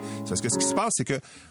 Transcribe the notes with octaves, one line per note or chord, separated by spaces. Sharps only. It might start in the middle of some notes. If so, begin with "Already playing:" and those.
Already playing: A2 G#3 C#4
C#3 F#3 C#4